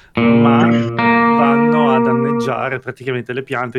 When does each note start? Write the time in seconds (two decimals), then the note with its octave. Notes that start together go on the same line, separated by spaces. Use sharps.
0.17 A#2
0.99 A#3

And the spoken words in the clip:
ma vanno a danneggiare praticamente le piante.